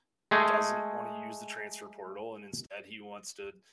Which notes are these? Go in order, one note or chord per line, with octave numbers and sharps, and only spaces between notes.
G#3 A3 G#4